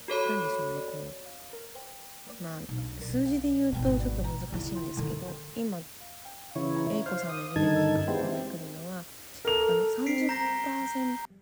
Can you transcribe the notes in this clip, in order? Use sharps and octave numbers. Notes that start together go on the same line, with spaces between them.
F#4 A4 C#5 B5
B1
B1
G#1 B2
C#3 E4
D3 D#3
C#3 E3 E4 C#5
C5 F5
D#6
G2 D3 D#3 D#4 A5 G#6
G#3 B3 E4 G4 C5
C4
A4 A#4 F7
C4 B6 C7 D7
A#5 G6 A#6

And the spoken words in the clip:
何でしょうねこうまあ数字で言うとちょっと難しいんですけど今英子さんのエネルギーから飛んでくるのは あの30%